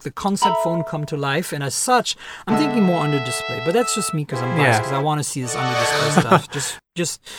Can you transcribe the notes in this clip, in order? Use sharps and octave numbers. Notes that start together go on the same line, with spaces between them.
A4 E5 A#5 B5
D3 G#3 A4 E5 F#5 A5 E6
E6
E4 F4 G4 G#4 C5 E5
A4 D5 D#5 F#5 C#6
D3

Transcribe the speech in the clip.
The concept phone come to life, and as such, I'm thinking more under display. But that's just me because I'm biased Yeah. because I want to see this under display stuff, just just